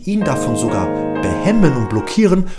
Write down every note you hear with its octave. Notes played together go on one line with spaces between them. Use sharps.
G#2 D#3 A#3 C5 D#5
A#4 C#5
G#4 C5
F#4 A#4
A#4